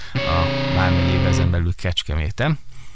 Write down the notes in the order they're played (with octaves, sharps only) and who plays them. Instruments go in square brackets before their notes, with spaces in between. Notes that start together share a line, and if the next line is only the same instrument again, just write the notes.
[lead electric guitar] C3 C#5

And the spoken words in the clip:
a Bármegyébe ezen belül Kecskeméten.